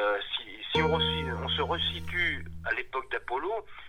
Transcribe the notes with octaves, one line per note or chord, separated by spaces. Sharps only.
E2 E3 A#4